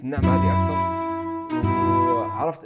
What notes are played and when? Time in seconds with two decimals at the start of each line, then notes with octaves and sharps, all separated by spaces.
0.17 G2
0.22 F#2 E4
1.50 D#4
1.63 G2 E4